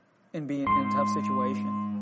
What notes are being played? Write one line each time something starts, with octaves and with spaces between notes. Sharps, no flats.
G#2 C6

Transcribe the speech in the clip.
and be in a tough situation.